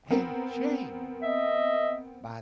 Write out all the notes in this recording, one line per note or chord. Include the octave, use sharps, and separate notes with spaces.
B3 C4 A#4
D#5 E5